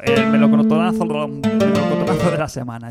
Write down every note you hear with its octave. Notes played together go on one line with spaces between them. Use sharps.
A#3
A3
A3
G3
F3
D#3
D3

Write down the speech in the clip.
El melocotonazo, melocotonazo de la semana.